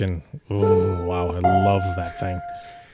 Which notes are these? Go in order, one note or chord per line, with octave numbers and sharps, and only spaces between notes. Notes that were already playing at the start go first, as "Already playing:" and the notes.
A4
F5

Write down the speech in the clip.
And oh, wow, I love that thing.